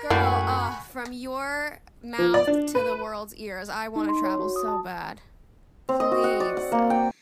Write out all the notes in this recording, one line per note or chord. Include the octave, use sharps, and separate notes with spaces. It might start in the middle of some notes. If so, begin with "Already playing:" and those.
F#2 A2 A#3 F#4 F#5 G#5 B5
F3
D5
D4
B4
D#4
C6
C#5
F#4
D#6
A5
C4
D#5
F#4
F#5
D5
F#5
A#3
G5